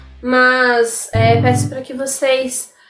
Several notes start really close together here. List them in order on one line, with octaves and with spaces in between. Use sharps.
G#2 B2 E3 D3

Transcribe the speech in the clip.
Mas é, peço para que vocês